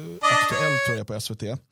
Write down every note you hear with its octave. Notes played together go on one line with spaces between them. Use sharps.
D4 D5 D#5
C#5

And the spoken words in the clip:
Aktuellt tror jag på SVT,